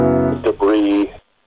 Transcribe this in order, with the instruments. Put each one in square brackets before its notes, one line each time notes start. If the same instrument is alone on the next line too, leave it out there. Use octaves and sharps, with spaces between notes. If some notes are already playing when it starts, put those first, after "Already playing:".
Already playing: [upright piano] F#2 C#3 F#3 B3 E4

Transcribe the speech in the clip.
debris